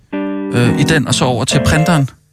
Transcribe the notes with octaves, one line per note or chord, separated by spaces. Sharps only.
G3 D4 G4 D5
E3 G#3 C4 D4 F#4 A#4
F2 A2
G#3 A#3 A4 C5 D5 E5
A4 C5 D5 F5